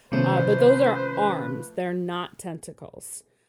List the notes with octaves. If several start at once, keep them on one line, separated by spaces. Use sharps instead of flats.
C3 D#3 F3 A3 A#3 C#4 B4 C5